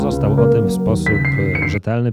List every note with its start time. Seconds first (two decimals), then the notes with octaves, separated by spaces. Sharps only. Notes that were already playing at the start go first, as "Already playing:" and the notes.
Already playing: C#2
0.13 C#3
0.37 A#3
0.63 F#3
0.87 D#2
1.06 B6
1.13 C#3
1.25 C7
1.37 D#2
1.55 C#7
1.62 D3 C7